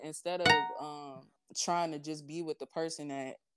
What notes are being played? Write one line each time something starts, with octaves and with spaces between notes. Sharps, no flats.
F#5 A#5